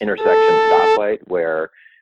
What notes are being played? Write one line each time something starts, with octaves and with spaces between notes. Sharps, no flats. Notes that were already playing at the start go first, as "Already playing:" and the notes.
A4